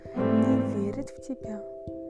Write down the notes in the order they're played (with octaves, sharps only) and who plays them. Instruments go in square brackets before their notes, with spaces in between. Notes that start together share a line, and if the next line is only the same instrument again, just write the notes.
[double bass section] G#2 E3 G3 A3 C4